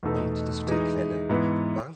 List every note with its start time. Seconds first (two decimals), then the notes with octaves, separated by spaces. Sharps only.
0.03 E2 B2 A3 D#4 A4
0.67 E3 G#3 D#4
1.29 G#2 E3 B3 E4